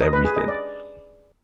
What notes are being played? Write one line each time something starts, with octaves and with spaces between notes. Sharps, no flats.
D#5
B4
G#4
D#5
D5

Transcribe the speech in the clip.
everything.